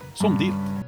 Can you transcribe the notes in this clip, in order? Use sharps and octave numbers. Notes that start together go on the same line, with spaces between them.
G2